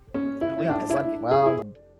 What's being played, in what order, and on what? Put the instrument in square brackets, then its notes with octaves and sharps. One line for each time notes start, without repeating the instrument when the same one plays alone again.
[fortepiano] C#4
E4
D4
E4
G#4
E4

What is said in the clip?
No podéis Mira, pensar weón, que- weón,